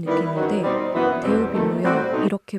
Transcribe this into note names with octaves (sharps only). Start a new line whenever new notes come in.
D#3 G3 B3 E4 B4
F#2 D#3 F#3
B2 G3 C4 D#4
F#2 E3 B3
E2 B2 G3 C4
D#2 D#3 A3
A2 G3 C4 F#4
B2 A3 D#4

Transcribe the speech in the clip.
느낌인데 데오빌로여 이렇게